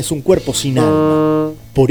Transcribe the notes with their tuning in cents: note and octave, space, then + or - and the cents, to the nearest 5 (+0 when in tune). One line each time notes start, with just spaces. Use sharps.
D#3 -10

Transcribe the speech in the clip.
es un cuerpo sin alma. Por